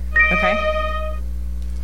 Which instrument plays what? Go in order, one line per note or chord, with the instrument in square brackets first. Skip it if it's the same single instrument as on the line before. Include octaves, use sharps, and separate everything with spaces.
[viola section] D#5 [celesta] A#6 D7